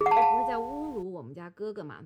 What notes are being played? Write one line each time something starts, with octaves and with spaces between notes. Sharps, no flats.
G#4
F#5
A5
F5
A5